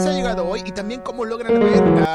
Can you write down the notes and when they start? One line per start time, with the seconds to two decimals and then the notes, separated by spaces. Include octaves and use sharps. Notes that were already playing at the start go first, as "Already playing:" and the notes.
Already playing: F#3
1.49 A#3
1.61 G#3
1.73 F#3
1.86 E3